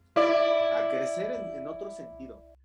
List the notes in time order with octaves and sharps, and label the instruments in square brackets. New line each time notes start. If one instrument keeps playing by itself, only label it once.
[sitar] E4 D5